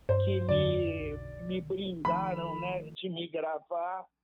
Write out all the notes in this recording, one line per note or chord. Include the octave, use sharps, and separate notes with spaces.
G2 C5
F2 D3 D5
B1
D#3 F3 A3 B5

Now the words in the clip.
que me, me brindaram né, de me gravar.